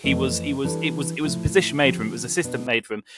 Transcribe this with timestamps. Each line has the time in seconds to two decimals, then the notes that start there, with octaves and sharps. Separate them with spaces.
0.04 F2 E3 A3
0.64 E3 G3 D4 A4
1.24 A2 F3 A3 E4
1.84 D3 F3 C4 G4
2.44 B2 B3 D4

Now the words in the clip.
He was he was it was it was a position made for him, it was a system made for him.